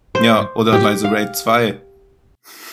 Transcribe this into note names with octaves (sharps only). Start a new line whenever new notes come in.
C5
G4
F5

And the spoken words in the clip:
Ja, oder also, bei The Raid 2.